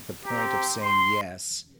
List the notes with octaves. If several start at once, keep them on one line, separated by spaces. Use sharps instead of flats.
C4 G4 A#5
C6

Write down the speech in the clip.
the point of saying yes